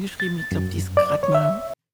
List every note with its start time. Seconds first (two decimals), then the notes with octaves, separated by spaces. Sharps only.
0.20 A6
0.52 F#2
0.97 D5
1.23 C#5
1.35 E5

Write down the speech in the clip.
geschrieben. Ich glaube, die ist gerade mal